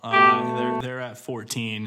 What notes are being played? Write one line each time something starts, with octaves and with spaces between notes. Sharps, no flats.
B2 A3 G4